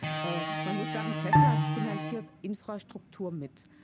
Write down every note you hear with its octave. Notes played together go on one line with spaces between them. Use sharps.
D#3
D3 A5